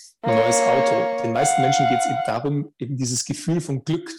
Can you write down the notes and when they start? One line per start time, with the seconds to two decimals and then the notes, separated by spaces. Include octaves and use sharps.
0.24 A#3 C#5
1.36 F5 F#5